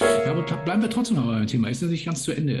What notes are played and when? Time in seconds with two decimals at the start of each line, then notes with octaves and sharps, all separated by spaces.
0.01 A#3 G#4 A#4 C#5 E5